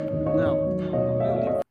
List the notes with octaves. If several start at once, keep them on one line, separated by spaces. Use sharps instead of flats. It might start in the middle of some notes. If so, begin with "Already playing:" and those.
Already playing: A2 D#3 C#5 D#5
D#2
C#5 D#5
D#2
F#3
B2 C#5 D#5
A3 E5
F5
D5 E5
C#5 D#5